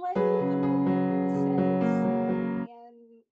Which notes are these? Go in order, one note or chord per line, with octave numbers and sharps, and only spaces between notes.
F#3 G#4 B4
C#3
C#3 G#4
F#3
C#3
C#3
F#3
A#3
F#3
F#3